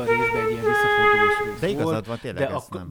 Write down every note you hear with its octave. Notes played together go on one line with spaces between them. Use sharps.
A#4
A#4
A4
A4
G#4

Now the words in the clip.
a részbe, egy ilyen visszafordulós rész De igazad volt, van, tényleg de, a, nem.